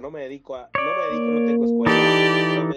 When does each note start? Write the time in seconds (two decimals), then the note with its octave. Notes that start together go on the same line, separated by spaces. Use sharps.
0.75 C#5 D5
1.12 A#3
1.86 E3 D#4 G4 A4 D5